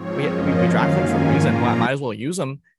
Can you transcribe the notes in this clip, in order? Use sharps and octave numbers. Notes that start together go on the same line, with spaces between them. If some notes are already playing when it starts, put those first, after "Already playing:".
Already playing: G#2 F3 C4 C#5
F#2 F3 A#3 C#4 F4 D#5
F#2 D#3 F#3 F5
G#2 D#3 A#3 C#4 F4 G#5
A#2 F3 A#3 F4 A#5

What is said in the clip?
We we we draft them for a reason. Well, I might as well use them.